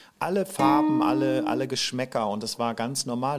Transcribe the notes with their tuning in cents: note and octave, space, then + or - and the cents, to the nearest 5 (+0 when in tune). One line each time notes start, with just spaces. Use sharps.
D#4 -20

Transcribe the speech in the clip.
Alle Farben, alle, alle Geschmäcker und das war ganz normal.